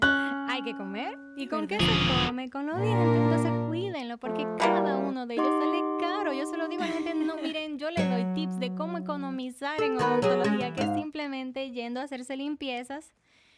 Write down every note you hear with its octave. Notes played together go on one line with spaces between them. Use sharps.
C#4 F#6
E1 A#2 D3 F3 G#4
A#2 D4 A#4
F3 A3
B2 E3 G3 A#3
D#4 G4 D#5 F#5 C6 D6
F#3 C#5
A4
D#3 B3 B4
F#3 G#4
G#3
E3
G#2 F5